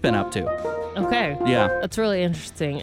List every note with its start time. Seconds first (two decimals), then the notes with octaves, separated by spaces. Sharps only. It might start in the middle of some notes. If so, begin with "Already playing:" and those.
0.06 F4
0.47 D#5
0.65 A#4
1.01 F4
1.40 F4
1.57 C5